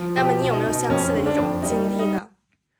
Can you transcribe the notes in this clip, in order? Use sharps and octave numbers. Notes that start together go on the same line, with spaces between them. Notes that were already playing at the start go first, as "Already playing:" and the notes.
Already playing: F3
B2 G4
B2
D#4
B2
F2 C#4
D3
D4
F2
G3 D#4
G3
D#4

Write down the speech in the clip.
那么你有没有相似的这种经历呢？